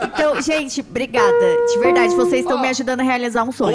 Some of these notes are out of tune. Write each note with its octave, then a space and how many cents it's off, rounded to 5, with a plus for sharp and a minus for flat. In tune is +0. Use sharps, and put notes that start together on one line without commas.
A#4 +35
F4 +20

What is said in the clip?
Então, gente, obrigada. De verdade, vocês estão Ó, me ajudando a realizar um sonho.